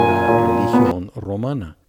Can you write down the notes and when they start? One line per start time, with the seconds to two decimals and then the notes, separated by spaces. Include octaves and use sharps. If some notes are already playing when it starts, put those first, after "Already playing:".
Already playing: A#2 G#5
0.28 A#2
0.73 B3